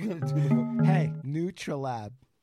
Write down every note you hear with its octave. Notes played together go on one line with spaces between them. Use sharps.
D3
A#3
D#3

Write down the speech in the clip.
gonna do the. fu- Hey, Nutrilab.